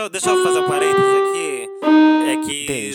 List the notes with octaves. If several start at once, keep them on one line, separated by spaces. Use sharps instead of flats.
F#4
G4
D#4